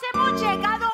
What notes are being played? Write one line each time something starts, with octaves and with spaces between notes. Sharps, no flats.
C#2 F#2 A3 D6